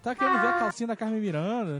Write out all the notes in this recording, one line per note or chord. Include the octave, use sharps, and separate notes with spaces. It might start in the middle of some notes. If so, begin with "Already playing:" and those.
G4
F#4
F4